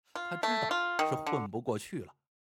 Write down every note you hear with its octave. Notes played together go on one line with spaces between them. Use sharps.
F4
A3
F4
D#3
D3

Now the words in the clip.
他知道是混不过去了，